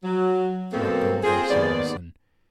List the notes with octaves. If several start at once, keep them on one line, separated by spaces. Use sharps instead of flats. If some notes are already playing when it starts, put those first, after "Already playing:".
F#3
F#2 B2 A#3 C4 A4
C4 F4 G#4
D#2 G#2 B3 D5